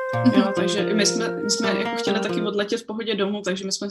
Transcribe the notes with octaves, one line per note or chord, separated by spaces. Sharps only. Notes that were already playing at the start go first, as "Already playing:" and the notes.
Already playing: C5
A#2
G3
F3
F3 A#4
G3
A#3
G3
F3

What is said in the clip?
Jo, mhm. takže my jsme, my jsme jako chtěli taky odletět v pohodě domů, takže my jsme